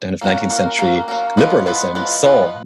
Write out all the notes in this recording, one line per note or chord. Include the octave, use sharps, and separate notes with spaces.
A#3 C#4 F#4 A#4
A#3 C#4 F#4 A#4
A#3 C#4 F#4 A#4
A#3 C#4 F#4 A#4
F3 B3 F4 B4 D#5
F3 B3 F4 B4 D#5
F3 B3 F4 B4 D#5
F3 B3 F4 B4 D#5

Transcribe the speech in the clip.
kind of 19th century liberalism saw